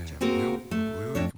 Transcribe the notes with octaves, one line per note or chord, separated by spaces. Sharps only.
G#3 A#3 C4 F#4 A#4
A3
F2 D4 C#5